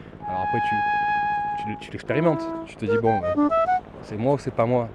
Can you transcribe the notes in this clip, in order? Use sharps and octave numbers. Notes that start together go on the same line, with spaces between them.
G#5
E4
A#4
G5
D#5
D4
E5
F#5